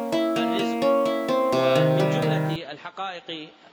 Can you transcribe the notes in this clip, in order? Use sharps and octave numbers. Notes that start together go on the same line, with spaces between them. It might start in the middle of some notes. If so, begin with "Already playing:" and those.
Already playing: A#3 C#4
E4
A#3
A#3
C#4
E4
C4
C3
D#3
G3
D#3